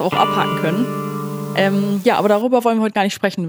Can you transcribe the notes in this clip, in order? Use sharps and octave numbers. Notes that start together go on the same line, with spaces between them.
D3 G3 G#3 D5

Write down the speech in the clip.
auch abhaken können. Ähm, ja, aber darüber wollen wir heute gar nicht sprechen.